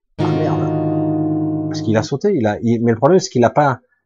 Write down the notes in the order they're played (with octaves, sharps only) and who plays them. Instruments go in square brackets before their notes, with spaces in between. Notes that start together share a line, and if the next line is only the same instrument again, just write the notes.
[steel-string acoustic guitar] G#2 D3 D#3 D#4 F4 F#4